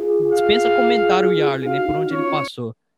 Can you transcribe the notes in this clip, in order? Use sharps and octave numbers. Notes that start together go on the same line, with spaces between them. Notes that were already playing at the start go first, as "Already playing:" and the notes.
Already playing: F4 G#4
F5
G#4
D#4 F#4 F5
D#4 F#4
C#4 F4 C#5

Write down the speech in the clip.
dispensa comentário o Yarley, né? Por onde ele passou.